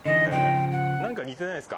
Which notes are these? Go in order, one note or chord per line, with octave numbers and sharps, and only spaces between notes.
D3 E3 D#5
C#3 F3 G5
F#5